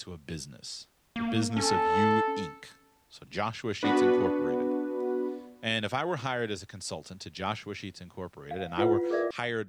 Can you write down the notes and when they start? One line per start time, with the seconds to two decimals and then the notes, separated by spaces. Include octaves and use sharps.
1.16 A#3
1.57 C#4 A4
3.83 B3 D4 F#4 B4
8.51 F5
8.77 E4 F4 B4 F#5
9.10 G#4 A#4 D5 E5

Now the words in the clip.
to a business, the business of You Inc. So Joshua Sheets Incorporated. And if I were hired as a consultant to Joshua Sheets Incorporated and I were hired